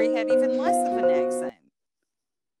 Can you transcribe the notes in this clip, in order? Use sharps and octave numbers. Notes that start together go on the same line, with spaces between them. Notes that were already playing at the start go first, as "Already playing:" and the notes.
Already playing: D#4 C5
B3 C5
F4 F5
F#4
C5
F#4